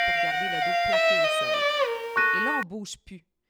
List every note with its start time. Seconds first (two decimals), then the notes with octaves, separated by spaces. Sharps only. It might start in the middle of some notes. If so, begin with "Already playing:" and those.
Already playing: F5 G6 A#6 D7 F#7
0.31 F#5
0.62 F5
0.93 E5
1.24 D#5
1.54 D5
1.86 A#4
2.16 A4 C#6 F#6 A#6 D#7